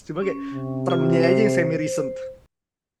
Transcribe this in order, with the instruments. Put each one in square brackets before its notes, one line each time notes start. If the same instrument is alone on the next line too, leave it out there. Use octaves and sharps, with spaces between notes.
[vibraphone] C#4
[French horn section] C3
[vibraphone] F4
C5